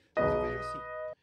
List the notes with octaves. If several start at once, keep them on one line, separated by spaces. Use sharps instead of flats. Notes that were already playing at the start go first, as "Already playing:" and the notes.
B1 B2 G#3 B4 D#5